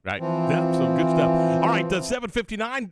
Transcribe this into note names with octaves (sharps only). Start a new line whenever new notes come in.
E3 F3 C4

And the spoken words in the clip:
Right. Yeah, so good stuff. All right, uh, 759.